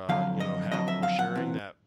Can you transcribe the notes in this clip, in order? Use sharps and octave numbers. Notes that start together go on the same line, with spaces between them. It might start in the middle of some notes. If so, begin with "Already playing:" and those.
F2 D3 F#3 F5
D#5
F2 D3 F#3 D#5
E5
F5
F#5
C3 E3